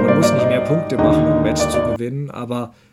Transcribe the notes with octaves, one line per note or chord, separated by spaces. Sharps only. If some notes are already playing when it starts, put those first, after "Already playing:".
Already playing: G#2 G3 A#3 D4 A#4 C5
D5
D5
D#5
D#2 D3 G#3 D#4 D#5
D5
D5